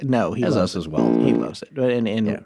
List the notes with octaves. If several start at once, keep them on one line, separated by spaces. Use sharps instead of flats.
A#1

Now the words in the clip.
No, he as loves us as well. He loves it, But- and and, yeah.